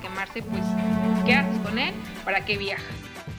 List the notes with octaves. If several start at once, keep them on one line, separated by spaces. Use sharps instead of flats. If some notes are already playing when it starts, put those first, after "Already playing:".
F#3 A3